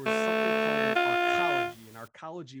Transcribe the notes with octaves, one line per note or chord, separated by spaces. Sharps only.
A3
F4